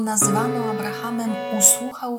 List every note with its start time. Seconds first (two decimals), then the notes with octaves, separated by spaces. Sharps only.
0.21 C#3 B3 A4 D#6
1.23 B3 C#5